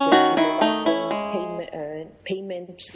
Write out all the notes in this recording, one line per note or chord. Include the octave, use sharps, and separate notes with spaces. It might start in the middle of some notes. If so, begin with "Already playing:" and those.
Already playing: C#4
D#3 F#4
D#3 E4
A3 D#4
C#4 E4
G#3